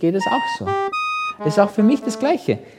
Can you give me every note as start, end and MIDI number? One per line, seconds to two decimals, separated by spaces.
0.21 0.55 82
0.67 0.87 67
0.93 1.30 87
1.40 1.69 56
1.77 1.96 57
2.01 2.30 57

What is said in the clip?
geht es auch so. Es ist auch für mich das Gleiche.